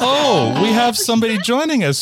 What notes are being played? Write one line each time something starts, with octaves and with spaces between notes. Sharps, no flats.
B2
D5 G5 G#5
G3 C#4 D4
C#3 G3 G#3 B3 C#4
D#5 F#5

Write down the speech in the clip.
Oh, we have somebody joining us.